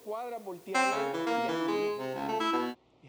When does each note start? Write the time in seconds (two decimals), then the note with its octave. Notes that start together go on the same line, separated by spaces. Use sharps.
0.75 C4
0.92 C#3
1.14 E3
1.27 A#3
1.48 E3
1.68 G#3
1.99 C3
2.15 C#2
2.28 A3
2.40 E4
2.53 B2